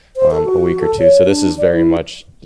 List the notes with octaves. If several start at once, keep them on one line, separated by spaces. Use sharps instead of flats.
C5
A4
F#4
A4
C#5
D4
D5
E4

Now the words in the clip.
um, a week or two. So this is very much